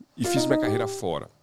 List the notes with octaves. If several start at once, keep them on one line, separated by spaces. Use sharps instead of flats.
F4
D#4
D#4
G4